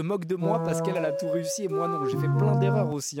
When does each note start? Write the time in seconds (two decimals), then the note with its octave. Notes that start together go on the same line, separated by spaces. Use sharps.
0.40 E3
0.96 C#5
1.70 G4
2.13 C#3 F4
2.34 A#3